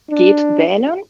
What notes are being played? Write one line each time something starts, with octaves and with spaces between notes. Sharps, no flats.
D4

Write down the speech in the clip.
geht wählen.